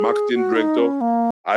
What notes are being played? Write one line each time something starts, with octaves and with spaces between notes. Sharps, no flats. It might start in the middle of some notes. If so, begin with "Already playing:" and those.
Already playing: G#4
F#4
D#4
C#4
A#3